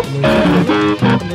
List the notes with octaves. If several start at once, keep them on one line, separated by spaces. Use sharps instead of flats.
A3 D4 F4 C#5 D#5
D3 F3 F#3 D4
D#4 G#4
B2 G3 B3 A#4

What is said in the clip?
Como en 5, ¿no?